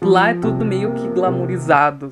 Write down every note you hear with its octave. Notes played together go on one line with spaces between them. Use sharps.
F3
C3
A#3
C3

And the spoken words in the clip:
lá é tudo meio que glamourizado,